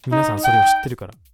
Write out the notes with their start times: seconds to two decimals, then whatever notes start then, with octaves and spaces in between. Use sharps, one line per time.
0.12 D#4
0.44 G5